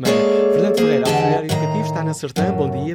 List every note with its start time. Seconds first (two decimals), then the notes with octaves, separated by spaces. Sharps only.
0.05 G#3 A#3 G#4 A4 C#5 D5
0.77 A#3 G#4 C5
1.05 E2 D3 G4 G#4 D#5 A5
1.49 A2 D#3 E5 A#5
2.36 F#2 A2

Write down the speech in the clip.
Meira. Fernando Ferreira, auxiliar educativo, está na Sertã. Bom dia,